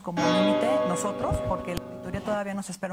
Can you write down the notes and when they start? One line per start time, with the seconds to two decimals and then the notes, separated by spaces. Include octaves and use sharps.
0.17 G2 B2 C#4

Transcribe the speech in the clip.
como límite nosotros, porque auditoría todavía nos espera